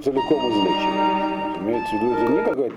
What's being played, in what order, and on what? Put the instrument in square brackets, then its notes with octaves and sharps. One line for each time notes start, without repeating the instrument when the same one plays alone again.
[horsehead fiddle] G3 D#4 [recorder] A#5
[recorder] A5
[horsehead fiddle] D#4 A#4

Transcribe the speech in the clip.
целиком излечивает. То есть, имеется в виду, это не какое-то